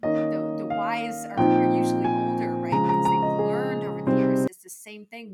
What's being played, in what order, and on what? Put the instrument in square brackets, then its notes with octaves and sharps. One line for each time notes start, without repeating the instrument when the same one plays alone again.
[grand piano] D#3 A#3 C#4 D#5
F5
A#2 F3 C4 D#4 G5
G#5
C#3 F3 G#3 A#5
A#5
A#5
D#5
G#4
C3 G3 C4 D#4